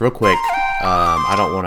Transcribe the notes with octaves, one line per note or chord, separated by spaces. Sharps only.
C6
A#5
A#5
F5
G5
D6
D#6
D6
C6